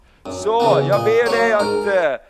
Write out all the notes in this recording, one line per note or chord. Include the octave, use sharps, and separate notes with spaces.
F#2
C#3 E3 B3
A#2 D#5
F#3 A#3 C#5
G#2 A#4